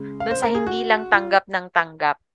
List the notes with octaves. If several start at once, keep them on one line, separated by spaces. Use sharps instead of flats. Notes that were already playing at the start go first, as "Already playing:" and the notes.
Already playing: C#3 G#3
F5
C5
A#4
G#4
F#4
F4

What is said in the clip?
dun sa hindi lang tanggap ng tanggap